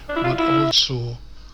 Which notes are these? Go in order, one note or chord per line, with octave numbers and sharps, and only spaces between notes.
D4
E4
F4
E4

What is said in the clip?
but also